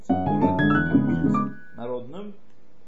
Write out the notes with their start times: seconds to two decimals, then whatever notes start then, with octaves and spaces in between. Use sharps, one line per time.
0.09 F#2 F#5
0.26 D3 G#3 G#5
0.41 F#2 A5
0.58 D3 G#3 G#6
0.70 E6
0.74 E2 F#6
0.91 C#3 G#3 B3
1.07 E2
1.23 C#3 G#3 B3
1.34 D6